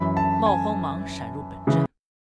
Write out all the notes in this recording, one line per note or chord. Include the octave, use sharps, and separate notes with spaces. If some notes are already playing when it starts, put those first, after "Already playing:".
Already playing: F#2 E3 B5
A5
G#5
C#3 E3